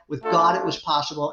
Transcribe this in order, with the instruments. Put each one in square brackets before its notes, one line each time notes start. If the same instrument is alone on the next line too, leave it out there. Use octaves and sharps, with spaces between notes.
[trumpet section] A3 D4 F4 A4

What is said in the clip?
With God, it was possible.